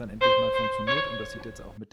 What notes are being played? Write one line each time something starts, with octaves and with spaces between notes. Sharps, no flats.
C5
C5
C#5